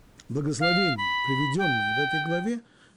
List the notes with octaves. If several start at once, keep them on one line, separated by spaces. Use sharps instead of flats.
F5
B5
G5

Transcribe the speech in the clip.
благословения, приведенные в этой главе,